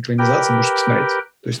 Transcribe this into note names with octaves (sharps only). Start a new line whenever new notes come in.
G4 A#4 B4 G5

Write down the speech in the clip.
экранизаций, можете посмотреть. То есть